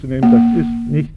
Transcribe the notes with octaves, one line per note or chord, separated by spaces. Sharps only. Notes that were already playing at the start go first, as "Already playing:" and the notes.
A#3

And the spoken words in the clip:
zu nehmen, das ist nicht